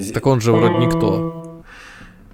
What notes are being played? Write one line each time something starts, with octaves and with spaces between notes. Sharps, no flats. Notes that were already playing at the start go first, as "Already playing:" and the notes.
E3
F3
E3